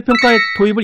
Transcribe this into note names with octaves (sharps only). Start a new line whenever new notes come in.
E6 A#6 B6 C#7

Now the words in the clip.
평가의 도입을